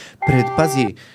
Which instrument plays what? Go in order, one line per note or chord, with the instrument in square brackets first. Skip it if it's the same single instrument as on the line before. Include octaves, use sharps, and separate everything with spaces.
[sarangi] G4 [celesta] G5 A5 C7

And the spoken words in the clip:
Pred, pazi,